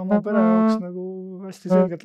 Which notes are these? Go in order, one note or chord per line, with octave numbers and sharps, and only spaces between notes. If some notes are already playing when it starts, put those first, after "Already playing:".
G#3
A3
F#3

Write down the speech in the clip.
oma pere jaoks nagu hästi selgelt